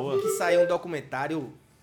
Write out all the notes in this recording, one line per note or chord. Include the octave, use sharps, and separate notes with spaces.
G4
A4
C5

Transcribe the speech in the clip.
boa. Que saiu um documentário